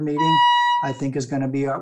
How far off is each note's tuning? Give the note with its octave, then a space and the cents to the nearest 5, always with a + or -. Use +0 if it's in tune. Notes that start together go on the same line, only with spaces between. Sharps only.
B5 -35